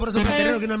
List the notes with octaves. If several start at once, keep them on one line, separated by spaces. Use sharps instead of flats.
G#3
G#2
D4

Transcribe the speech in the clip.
por eso platerero, que no es